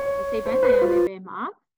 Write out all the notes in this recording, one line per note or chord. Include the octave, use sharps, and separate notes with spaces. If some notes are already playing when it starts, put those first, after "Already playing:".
Already playing: C#5
C5
B4
F4